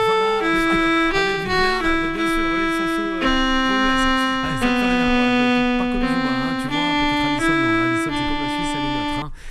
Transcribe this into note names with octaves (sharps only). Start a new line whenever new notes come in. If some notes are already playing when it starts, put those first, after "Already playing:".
Already playing: A4
E4
G4
F#4
E4
E4
C4
B3
C4
D4
E4
D4